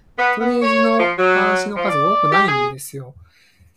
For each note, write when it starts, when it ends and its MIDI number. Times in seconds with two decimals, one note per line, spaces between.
0.18 0.33 59
0.40 0.56 59
0.62 0.97 73
0.98 1.12 53
1.18 1.64 54
1.76 1.87 53
1.89 2.32 74
2.32 2.45 67
2.48 2.66 68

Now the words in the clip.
ストレージの端子の数多くないんですよ。